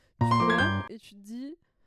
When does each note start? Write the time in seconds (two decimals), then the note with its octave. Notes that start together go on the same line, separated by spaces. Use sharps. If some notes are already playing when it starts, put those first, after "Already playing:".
0.21 A#2 A#5
0.31 C6
0.40 F3 A#3 D6
0.50 G#6
0.58 G2 G6